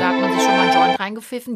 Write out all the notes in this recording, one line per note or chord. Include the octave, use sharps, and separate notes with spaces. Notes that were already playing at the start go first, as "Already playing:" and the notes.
Already playing: C4 E4 A4
G5